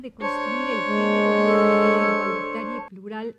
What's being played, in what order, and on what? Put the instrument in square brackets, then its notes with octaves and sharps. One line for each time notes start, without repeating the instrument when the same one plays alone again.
[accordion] D4 C5 [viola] C#5
[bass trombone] G#3
[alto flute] A4